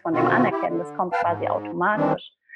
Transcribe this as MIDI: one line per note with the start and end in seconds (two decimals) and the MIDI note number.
0.13 0.49 47
0.13 0.49 50
0.13 0.49 51
0.13 0.49 60
0.13 0.49 65
0.13 0.49 66
0.51 0.65 64
0.51 0.65 67
0.65 0.99 50
1.12 1.22 71
1.12 1.22 77
1.12 1.22 79
1.12 1.22 81
1.12 1.22 89
1.24 1.71 44
1.96 2.13 51
1.96 2.13 52
1.96 2.13 55
1.96 2.13 56
1.96 2.13 60
1.96 2.13 62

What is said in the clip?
von dem Anerkennen. Das kommt quasi automatisch.